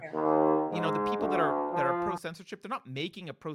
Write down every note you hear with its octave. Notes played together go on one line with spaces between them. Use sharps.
D#2
G#2
D2
F3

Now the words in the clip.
Care you know the people that are that are pro censorship they're not making a pro